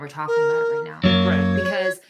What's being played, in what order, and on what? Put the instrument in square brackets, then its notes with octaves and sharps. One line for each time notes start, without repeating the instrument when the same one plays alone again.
[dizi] A#4
[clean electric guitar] F#2 F#3 A#3 [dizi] C#5